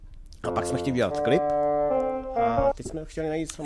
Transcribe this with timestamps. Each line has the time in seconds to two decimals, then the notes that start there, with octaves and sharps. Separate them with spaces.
0.44 F2
1.11 D3
1.90 C4
2.36 A#3
2.57 C#4